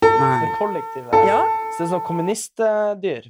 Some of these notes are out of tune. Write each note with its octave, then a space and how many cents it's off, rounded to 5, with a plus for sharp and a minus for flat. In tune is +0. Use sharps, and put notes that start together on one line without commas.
A4 +35
A4 +10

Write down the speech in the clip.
Nei. Det kollektive Ja, Så det er sånn kommunistdyr?